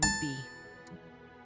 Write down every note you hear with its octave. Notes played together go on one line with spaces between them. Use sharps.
A5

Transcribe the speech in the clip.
would be.